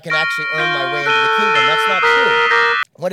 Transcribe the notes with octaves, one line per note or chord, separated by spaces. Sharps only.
C#6 F6 A#6 D7
F4 G6 A#6 D7 G7
A4 F#6 A#6 D#7 G7
E6 A6 C7 E7 G7
A#4 D#6 F#6 B6
A#4 D6 G6 A#6